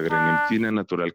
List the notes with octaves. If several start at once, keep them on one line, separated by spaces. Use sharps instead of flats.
D4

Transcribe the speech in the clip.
grenetina natural